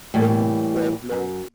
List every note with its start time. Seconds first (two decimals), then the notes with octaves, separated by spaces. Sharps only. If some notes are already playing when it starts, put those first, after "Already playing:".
0.14 A2 E3 G3 A#3
1.11 F#2